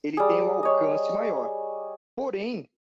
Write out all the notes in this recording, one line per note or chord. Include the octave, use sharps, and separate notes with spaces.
G3 G#4
C#5 D#5